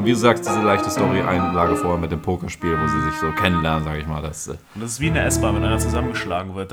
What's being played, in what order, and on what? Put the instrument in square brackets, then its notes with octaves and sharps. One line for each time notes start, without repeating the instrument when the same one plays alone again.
[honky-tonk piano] F3
F4 A#4 G5 G#5 D#6
D#4
G1 C3 A3
G5 D#6
D4 G#4
[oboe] D#4
[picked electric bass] D#2 A#2 E3 [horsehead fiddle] E4 A4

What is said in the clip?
Und wie du sagst, diese leichte Story-Einlage vorher mit dem Pokerspiel, wo Mhm. sie sich so kennenlernen, sage ich mal. Das, äh, Und das ist wie in der S-Bahn, wenn einer zusammengeschlagen wird.